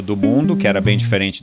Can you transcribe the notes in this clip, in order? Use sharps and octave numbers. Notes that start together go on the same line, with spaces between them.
C#4
G3
A#2